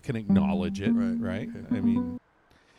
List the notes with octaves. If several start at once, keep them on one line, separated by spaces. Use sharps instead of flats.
G3
A#3
B3
A#3
B3